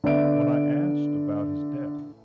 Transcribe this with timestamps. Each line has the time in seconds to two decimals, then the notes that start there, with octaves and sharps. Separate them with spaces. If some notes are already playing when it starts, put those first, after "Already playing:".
0.04 D3 B3 D5 E5 D7